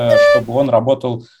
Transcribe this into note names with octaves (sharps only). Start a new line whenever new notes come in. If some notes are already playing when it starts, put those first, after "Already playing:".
D#5
D5